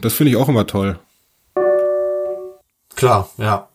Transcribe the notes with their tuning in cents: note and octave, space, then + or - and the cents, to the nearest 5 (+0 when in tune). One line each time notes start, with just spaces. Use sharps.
F#4 -5 D5 +0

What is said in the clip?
Das finde ich auch immer toll. Klar, ja.